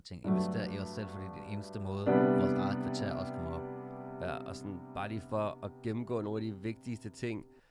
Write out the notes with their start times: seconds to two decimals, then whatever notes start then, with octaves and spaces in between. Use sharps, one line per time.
0.24 G2 F#3 A3
2.06 C3 G3 B3 D4